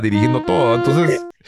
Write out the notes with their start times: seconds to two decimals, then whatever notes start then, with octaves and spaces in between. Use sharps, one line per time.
0.13 D#4
0.47 F4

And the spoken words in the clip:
dirigiendo todo. Entonces,